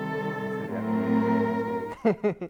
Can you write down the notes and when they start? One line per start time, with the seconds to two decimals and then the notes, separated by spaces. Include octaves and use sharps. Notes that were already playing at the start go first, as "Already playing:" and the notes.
Already playing: C3 D#3 G3 A4
0.68 A2 F#3 A3 C4 A#4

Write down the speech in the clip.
sí sería como un 6.